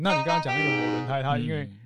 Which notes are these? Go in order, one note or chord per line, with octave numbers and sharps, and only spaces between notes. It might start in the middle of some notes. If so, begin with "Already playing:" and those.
D#4
D#4
G4
G2
G#2